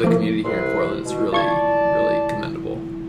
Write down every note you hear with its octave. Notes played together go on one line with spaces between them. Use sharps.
F3 A#3
C2 B4 C6
B2
F4 D5 A5 C#6 G#6